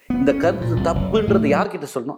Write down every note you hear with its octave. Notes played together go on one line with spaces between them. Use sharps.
B3
C#4
A2
A#2
C2
F#1
G#3
A2
F#3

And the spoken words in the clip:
இந்த கருத்து தப்புன்றது யார்கிட்ட சொல்லணும்?